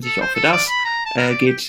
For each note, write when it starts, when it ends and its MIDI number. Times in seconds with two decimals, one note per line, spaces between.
0.05 0.18 69
0.21 0.33 72
0.35 0.48 69
0.53 0.63 74
0.68 0.80 83
0.85 1.06 82
1.06 1.17 81
1.18 1.28 70
1.30 1.45 74
1.47 1.57 67